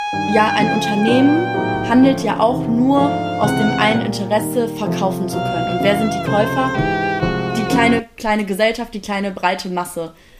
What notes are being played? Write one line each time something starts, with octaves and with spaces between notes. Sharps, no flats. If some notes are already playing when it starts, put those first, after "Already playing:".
Already playing: G#5
G2 D#3 G3
C#3 F3 A3
A#2 F#3 B3 D4 F4 G5
A2 F#3 B3 D#4 G4
D3 F3 A3 C#4 F4
E2 C3 D#3
G#2 F3 A3 D4 F5
C#2 C3 E3 G#3 C4 F#5
A#2 G3 A#3
D#3 G3 A#3
C3 F3 A3
C2 B2 F#3 F5
F#2 C#3 E3
C#2 C3 F3 A3 C#4 C5
G#2 E3 G#3 G4
C2 C3 F3 G#3 F#4
F#2 C#3 F3 A#3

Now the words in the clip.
ja ein Unternehmen, handelt ja auch nur aus dem einen Interesse, verkaufen zu können. Und wer sind die Käufer? Die kleine, kleine Gesellschaft, die kleine breite Masse.